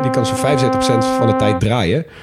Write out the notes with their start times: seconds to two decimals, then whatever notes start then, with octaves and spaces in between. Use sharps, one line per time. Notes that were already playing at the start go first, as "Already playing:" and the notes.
Already playing: C4
0.38 C4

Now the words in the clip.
die kan zo'n 75% van de tijd draaien.